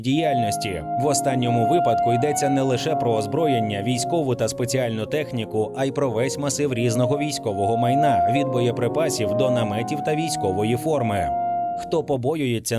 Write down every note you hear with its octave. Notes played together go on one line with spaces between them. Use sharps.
D#3 G#3 C4 D#4 F5
C#3 F3 A#3 D#4
F5
F#2 D#3 A#3
F#5
C#3 F#3 C4 D#4 F5
C3 D#3 F#3
C3 F#3 C#4 C#5
C#5
A#2 F3 C4 C5
G#4
F2 C3 F#3 A#4
C5
C#3 F#3 A#3 D#5
F5
A#2 F#3 A#3 F5
C#3 F3 A#3 D#4 C5
F#4
G#2 F3 C4 D#4 D#5
F#5
D#3 A#3 D#4
A#2 F#3 C4 D#4 F5
F2 D#3 F#3 A#3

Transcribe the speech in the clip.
діяльності. В останньому випадку йдеться не лише про озброєння, військову та спеціальну техніку, а й про весь масив різного військового майна від боєприпасів до наметів та військової форми. Хто побоюється